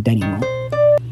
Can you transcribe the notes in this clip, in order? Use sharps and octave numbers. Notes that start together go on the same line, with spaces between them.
D#3
C5
D5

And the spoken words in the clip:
denouement.